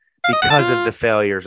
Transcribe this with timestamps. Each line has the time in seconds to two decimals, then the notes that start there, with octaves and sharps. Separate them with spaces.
0.24 F5
0.33 D#5
0.42 F#5
0.50 A5
0.59 F4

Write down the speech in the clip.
because of the failures